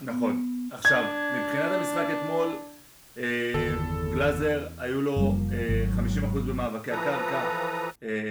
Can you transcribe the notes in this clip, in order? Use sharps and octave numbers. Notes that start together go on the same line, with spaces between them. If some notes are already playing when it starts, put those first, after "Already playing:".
B3
D4 G#6
G1 E2 D3 D#3 A4
F#1 F3 G3 A#3
G#1 G#2 F#3
E3 F3 A4 B4 A#5 D#6